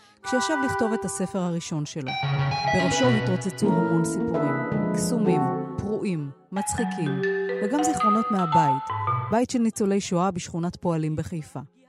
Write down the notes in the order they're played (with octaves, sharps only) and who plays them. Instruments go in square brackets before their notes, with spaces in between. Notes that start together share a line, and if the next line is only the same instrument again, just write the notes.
[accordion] G4 [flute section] B5 F#6
[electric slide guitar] G5
C#3
C#3
G#5
E5
C#4
B4
B2
[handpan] E3 A3 A#3 C#4 E4 A#4
A#3
D4 G#4 B4 E5
D3 F3 G#3
C4 F#4 A4
[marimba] G#5
F#3
G4
A6
B4
F#5
D#6
E6
A5
G#2
B2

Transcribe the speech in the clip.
כשישב לכתוב את הספר הראשון שלו. בראשו התרוצצו המון סיפורים, קסומים, פרועים, מצחיקים, וגם זיכרונות מהבית, בית של ניצולי שואה בשכונת פועלים בחיפה.